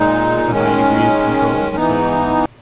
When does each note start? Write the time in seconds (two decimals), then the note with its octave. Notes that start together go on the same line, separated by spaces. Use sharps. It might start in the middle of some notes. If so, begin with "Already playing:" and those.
Already playing: A#2 G#3 D#4
0.51 D#3 G#3 C#4
1.76 E3 B3 D#4